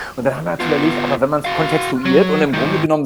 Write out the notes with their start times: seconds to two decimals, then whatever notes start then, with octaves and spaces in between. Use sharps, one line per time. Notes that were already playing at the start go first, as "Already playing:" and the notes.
0.60 B3 F4
1.45 F#4 F5
2.05 F#3
2.53 G#2 D#3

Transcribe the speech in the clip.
Und dann haben wir uns überlegt, aber wenn man es kontextuiert und im Grunde genommen